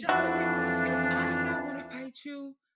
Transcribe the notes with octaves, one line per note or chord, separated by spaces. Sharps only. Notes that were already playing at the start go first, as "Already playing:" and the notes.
F2 E3 D4 E4 F#4